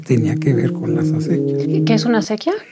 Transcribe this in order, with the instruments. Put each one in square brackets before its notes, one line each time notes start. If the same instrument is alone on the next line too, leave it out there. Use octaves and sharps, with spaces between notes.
[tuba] D#3
F3
D#3
C#3
D#3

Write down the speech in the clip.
tenía que ver con las acequias. ¿Qué es una acequia?